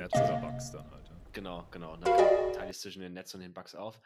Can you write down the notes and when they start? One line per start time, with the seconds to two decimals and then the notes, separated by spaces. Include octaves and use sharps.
0.13 C3 A#3 D#5
2.05 F#4 A#4 F5 B5
2.18 F#4 G#4 D5 D#5 G5